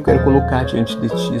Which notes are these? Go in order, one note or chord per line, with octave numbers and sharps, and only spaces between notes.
D#2 A#2 F3 G#4 F5 A6
A3
F3 G#4 B4 D#5